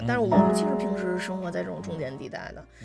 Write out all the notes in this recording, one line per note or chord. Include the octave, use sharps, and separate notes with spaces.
F#3 G#3 G#4 D5 E5 A#5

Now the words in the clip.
但是我们其实平时生活在这种中间地带的，